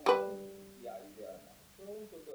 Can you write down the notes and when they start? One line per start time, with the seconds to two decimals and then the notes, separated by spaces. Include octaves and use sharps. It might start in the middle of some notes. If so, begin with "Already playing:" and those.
0.06 G3 B4